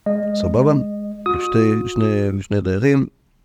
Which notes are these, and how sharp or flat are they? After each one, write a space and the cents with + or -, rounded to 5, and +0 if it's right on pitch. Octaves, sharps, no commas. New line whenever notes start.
G#3 +0 D#5 -15
F#4 -45 D#6 +20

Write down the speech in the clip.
סבבה? שתי, שני, שני דיירים,